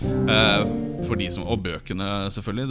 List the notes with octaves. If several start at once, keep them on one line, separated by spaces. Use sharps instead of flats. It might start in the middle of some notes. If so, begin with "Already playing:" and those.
B1 G2 C3 G3
G#1 C#3 F#3
D3 A#3
F2 F3
F2